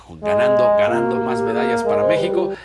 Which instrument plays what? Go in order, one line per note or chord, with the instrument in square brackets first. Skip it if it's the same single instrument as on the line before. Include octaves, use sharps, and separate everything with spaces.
[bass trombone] G#3 [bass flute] G#4
[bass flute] G#4
G#4
[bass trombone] A#3 [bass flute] F4
[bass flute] F#4
G4
F#4
G4
A4
[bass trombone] A#3 [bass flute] G#4
[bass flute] A#4
[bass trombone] G#3 [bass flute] A#4
[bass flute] C5
[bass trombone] G3 [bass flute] B4
[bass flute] F4